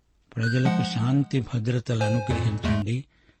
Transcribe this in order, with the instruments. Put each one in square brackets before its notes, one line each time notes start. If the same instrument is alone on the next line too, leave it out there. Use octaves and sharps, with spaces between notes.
[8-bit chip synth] F#6 G6
F3 G#3 F#5
C5 G#5
F2 A#2
E2 G#3 A3